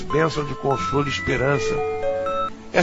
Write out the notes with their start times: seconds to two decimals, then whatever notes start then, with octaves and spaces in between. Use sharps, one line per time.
0.10 C6
0.71 E6
1.07 B6
1.54 A4
1.78 F#5
2.03 C#5
2.26 E6